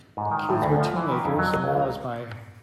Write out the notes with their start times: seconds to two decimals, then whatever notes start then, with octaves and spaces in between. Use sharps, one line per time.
0.17 G#2
0.31 D#3
0.49 A2
0.62 D2
0.80 F3
0.96 E3
1.11 D#3
1.25 F2
1.39 F#3
1.52 D#5
1.64 C#2
1.82 A#5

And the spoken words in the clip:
kids were teenagers, and now as my